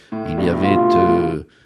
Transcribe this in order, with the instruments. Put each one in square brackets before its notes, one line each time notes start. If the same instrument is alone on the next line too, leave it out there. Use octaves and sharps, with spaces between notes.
[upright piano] A2
A2
G2 B2
A2 C3
[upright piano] G2 B2 [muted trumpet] F4
[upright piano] A2
G2 B2
A2
B2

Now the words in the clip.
Il y avait euh,